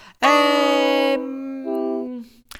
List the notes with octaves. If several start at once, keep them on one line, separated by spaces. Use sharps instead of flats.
D#4 B4 D#5 C#6 D#6
E4 G4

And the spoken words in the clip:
Ε, μ,